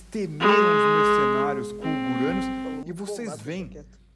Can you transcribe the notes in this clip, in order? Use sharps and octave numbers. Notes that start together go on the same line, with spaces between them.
G#3
C4